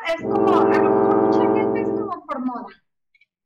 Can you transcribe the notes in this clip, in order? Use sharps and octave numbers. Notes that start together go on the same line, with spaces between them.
C2 A2 D#4 G4